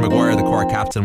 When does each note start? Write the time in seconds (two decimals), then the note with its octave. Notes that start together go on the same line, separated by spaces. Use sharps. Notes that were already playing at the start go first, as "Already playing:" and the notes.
Already playing: F3 A#3 D#4 A#4
0.10 C4